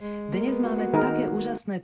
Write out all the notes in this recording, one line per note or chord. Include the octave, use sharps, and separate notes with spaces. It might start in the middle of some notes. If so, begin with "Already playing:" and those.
Already playing: G#3
A#3
B3
F#4
F#4
D#3 G#3 D#4 A#4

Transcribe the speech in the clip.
Dnes máme také úžasné